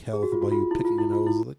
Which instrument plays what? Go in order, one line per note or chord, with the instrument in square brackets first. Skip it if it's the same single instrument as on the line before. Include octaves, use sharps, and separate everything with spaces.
[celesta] G#4
F#4
F4
F#4
F4
E4
F4
E4
F4
E4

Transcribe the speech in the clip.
health while you picking your nose. Like,